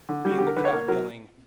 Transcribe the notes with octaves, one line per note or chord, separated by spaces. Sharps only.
D3
G3
F#4
D3 G4
A#4
D3 B4
C#5
A#3
F#3 A#4